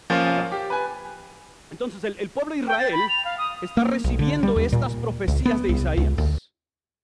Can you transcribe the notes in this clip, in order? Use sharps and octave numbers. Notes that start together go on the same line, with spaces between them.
F3 A#3 C#4 F4
G4
B4 G#5
G5
A6
B5
F7
F5
D#6
A#3
B1
D3
G3
D#2
A#2
C#2
B3
C2
C#2
D2